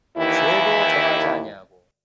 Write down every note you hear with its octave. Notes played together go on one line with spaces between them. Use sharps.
D#2 E3 E4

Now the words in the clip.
죄도 정하지 아니하고